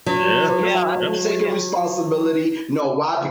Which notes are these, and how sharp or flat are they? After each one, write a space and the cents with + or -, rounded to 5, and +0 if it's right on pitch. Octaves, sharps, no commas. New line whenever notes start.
F#3 -30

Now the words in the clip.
Yeah. So yeah. I'm taking responsibility. No, why?